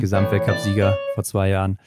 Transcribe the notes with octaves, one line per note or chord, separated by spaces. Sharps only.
A2 E3 C#5
D5
C#5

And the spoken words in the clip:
Gesamtweltcup-Sieger vor zwei Jahren.